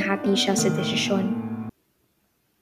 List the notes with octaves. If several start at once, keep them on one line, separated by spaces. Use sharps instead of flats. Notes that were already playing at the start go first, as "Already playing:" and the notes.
Already playing: D4 D#4 F4 F#4
C4
B3
A3
D#3
A2
B2
A#2
A2
A#2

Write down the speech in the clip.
hati siya sa desisyon.